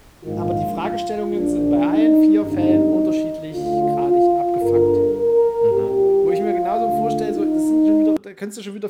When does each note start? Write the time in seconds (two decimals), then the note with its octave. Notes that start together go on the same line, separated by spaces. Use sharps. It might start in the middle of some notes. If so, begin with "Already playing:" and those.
0.23 A#1 G#2 D#3 F4
1.32 A#1 A#2 D4
1.86 D#4
2.41 G#1 G2 D3 D#4
3.50 D2 D3 F4
4.05 F4
4.60 G1 G2 D3 A#4
5.15 A#4
5.70 C2 A#2 G4
6.24 F4
6.79 D2 D3
7.33 D#4